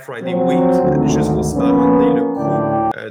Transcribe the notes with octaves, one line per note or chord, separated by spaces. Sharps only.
F3 F#3 C4
G#1 D2
F3 A#3 B3 C#4
D2 A2 D5 G5